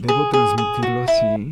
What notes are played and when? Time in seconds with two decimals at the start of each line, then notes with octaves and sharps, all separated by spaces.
0.08 G#4
0.34 G#4
0.58 G#4
0.83 F#4
1.08 E4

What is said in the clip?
¿Debo transmitirlo así?